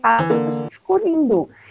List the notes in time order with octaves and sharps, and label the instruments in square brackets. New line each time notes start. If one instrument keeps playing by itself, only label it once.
[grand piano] E3
[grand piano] D3 [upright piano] A#3